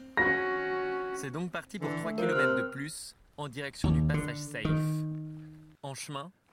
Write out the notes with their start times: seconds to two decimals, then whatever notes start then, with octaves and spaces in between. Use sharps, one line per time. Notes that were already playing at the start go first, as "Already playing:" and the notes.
0.17 C#4 F#4 A#6
1.81 D3 E3
2.02 A3
2.18 F3 A#4 C5
2.33 C3 C4 F6
3.84 D#2
4.14 D3
4.65 D#3